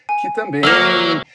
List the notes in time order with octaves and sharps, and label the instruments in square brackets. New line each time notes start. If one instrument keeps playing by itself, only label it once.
[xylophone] G#5
[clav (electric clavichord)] D2 A#3 [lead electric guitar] F#3 [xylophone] E6 F6 F7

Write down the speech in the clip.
Que também.